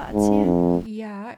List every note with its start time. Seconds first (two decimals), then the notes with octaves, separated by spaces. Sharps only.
0.14 G#2
0.44 F2